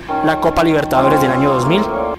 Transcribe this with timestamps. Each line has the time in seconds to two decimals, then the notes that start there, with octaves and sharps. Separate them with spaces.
0.08 D#3 C#4
0.93 F3 G#3 C4 C#4
1.62 A2 A#3
1.94 C#5 D5